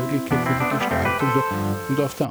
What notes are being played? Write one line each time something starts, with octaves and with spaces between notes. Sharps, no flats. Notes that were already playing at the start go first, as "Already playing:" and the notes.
Already playing: C4 E4
E2 B2 B3 D4
C4 E4
B3 D4
A3 C4
G3 B3
F2 C3 E3 A3 C4
G4 B4
A4 C5
G2 D3 F3